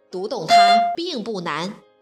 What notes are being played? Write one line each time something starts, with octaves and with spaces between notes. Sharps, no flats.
F5